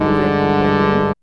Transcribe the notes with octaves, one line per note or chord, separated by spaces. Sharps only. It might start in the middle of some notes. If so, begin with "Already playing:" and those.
Already playing: G2 D3 G#3 D#4